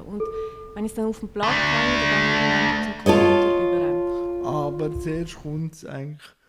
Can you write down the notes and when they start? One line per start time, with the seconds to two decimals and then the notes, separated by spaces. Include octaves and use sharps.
0.20 A4
1.44 A3 D4
3.06 F4 A4 C#5 D#5